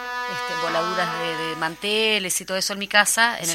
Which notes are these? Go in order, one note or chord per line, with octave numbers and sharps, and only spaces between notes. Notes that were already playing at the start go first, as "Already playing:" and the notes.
Already playing: B3
A3
B3